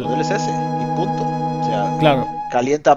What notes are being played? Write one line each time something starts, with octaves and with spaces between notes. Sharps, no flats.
D#3 B3 G#5